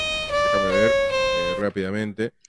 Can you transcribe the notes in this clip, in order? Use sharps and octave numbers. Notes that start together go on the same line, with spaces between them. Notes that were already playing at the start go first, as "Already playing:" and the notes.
Already playing: D#5
D5
C#5
C5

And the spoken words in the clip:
déjame ver eh, rápidamente.